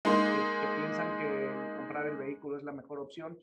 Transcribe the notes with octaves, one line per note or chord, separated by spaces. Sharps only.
G#3 A#3 D#4 C6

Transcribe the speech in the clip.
que, piensan que el comprar el vehículo es la mejor opción.